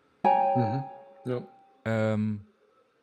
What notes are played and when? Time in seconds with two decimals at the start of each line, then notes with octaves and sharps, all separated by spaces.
0.24 C#5 G5 G#5 A#5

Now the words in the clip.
Mhm. Ja. Ähm,